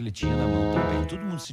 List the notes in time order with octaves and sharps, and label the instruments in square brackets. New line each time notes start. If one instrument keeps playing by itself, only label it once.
[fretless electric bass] D#2 [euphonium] G#2 [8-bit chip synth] D#4
[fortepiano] E3